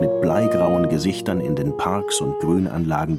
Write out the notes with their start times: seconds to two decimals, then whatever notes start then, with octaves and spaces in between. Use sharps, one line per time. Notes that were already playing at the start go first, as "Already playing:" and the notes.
Already playing: A#2 F#3 A#3 C#5
0.27 D#5
1.32 B4
1.68 G#4